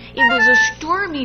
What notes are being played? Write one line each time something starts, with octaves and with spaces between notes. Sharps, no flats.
A#5
F5
A5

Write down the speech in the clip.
it was a stormy